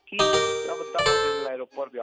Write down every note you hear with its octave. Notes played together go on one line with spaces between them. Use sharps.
D#4 G4
G4 A#4
D5
A4 C5